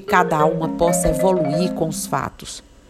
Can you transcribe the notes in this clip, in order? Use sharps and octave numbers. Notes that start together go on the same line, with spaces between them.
G#4
A#4
C5
F3 A#4 C#5
G#3 C#4
D#5
F3 C#5 F5
C5 D#5
C4
C5 D#5
F3 D#5
F5
C5 D#5
G#3 C4
G3
C4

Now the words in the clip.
cada alma possa evoluir com os fatos.